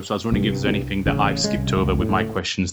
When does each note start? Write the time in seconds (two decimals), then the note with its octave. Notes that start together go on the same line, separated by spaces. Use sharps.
0.32 C2 G2
1.06 A1 C#3
1.44 G#3
1.57 C2
1.77 C#2
2.00 A2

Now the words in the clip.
So I was wondering if there's anything that I've skipped over with my questions